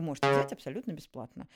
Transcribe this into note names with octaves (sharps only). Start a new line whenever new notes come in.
C#3